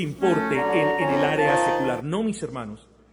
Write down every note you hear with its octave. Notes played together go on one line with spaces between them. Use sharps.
A3 C#4
D3 F#3 A#5
F2 C#4
D#3 F3 A5